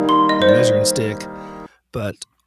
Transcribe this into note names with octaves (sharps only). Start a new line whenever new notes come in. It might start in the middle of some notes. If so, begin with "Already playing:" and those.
Already playing: D#3 G3 A#3 D#4
C6
D#5
C5
D5